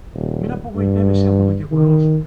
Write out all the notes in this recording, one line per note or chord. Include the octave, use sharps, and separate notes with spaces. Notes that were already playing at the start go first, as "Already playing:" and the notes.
D#1
G2
D#3